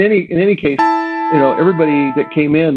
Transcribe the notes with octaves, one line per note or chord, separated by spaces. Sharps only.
E4 A5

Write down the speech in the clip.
any in any case, you know, everybody that came in,